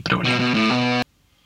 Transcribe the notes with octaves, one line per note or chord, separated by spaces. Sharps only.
B2
B2
A2
B2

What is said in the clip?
problema.